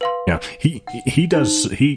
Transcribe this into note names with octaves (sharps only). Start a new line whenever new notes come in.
B4 F5 C6
F#5
D#4 C5